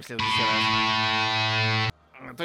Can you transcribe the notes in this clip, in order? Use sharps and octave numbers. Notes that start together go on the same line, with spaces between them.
A2 B5